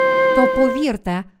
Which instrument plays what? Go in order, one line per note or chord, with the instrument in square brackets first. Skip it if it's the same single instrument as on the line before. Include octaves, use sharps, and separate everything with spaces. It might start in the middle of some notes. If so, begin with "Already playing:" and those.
Already playing: [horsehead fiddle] C5